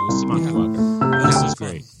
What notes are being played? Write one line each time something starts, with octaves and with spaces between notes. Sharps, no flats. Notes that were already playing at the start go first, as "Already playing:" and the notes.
Already playing: C6
C2
E3
A2
A3
C3 E6
G6
D2 E6
G5